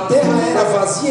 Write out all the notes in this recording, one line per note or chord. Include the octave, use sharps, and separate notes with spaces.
F3 B3 D4 A#4
E4
G#4 D#5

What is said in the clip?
terra era vazia